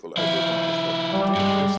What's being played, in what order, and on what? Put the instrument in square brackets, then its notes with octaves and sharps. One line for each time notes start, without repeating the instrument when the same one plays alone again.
[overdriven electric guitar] F3 E4
[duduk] G3
[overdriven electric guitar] G2 G#3